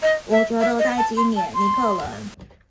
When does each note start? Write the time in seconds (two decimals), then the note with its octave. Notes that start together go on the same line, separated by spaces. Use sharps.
0.03 D#5
0.32 E5
0.60 E5
0.79 D#5
0.98 A5
1.17 C6
1.36 A5
1.55 C6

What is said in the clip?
我觉得在今年，你可能